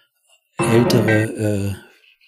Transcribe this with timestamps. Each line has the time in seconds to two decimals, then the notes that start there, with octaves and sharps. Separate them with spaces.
0.59 G1 A#2 C#3 C6 E7
0.85 D3 F3 F#3 G#3
1.08 G6 A#6 B6 C#7 E7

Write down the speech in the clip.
ältere